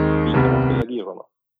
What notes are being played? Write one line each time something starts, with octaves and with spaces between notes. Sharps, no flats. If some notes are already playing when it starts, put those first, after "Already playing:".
Already playing: D#2 D#3 G#3 C4 D#4
C2 C3 G3 B3